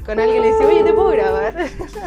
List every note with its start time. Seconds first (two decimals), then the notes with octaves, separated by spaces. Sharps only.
0.17 A4
0.38 A4
0.60 G#4
0.82 A4